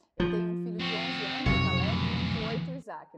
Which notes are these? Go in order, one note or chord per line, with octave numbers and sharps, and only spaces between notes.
F3
C4 F#4
B1 F2 C3 C#5
D2 E3